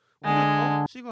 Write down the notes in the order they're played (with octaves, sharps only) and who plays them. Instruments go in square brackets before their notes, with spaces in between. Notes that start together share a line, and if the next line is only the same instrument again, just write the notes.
[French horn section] D3 [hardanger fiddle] G#3